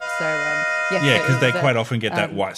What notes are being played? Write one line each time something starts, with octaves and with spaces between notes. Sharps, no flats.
B4 D#5 F5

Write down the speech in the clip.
So um, yeah, Yeah, so because they was, uh, quite often get that um, White